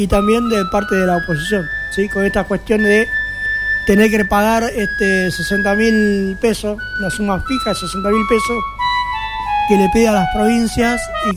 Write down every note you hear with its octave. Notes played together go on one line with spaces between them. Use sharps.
D#6
E6
F#6
G#6
A6
A6
A6
G#6
F#6
E6
C#6
B5
A5
G#5
F#5
E5
D#5